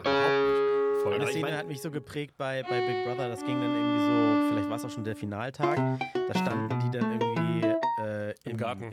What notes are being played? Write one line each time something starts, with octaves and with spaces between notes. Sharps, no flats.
G#4 C#5
F#4
D4
F4
C3
G5
F#4
F#3
A2
B2
A3
A#4
E3
E4
A#5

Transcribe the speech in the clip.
Ja. Überhaupt nicht. Voll. Eine Aber ich Szene mein- hat mich so geprägt bei, bei Big Brother, das ging dann irgendwie so, vielleicht war es auch schon der Finaltag, da standen die dann irgendwie äh, Im Garten.